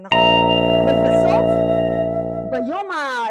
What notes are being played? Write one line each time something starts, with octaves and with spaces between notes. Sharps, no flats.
A#1 E5 A#5